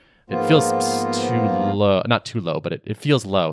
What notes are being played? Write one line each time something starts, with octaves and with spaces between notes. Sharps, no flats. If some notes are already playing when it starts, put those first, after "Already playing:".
G#2 F3 A#3 B3 F4